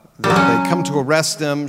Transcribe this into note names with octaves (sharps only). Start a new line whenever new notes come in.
G3
F#3
C#4